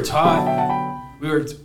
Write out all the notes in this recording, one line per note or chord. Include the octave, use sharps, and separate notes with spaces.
D3 F#3 B3 G5 B5
F#5 A5
E5 G5
F#5 A5
G5 B5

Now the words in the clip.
taught, we were.